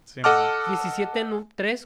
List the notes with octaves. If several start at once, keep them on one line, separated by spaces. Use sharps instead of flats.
A4 D#5 F#5 A5 D6 F6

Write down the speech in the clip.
Sí, man. 17-3.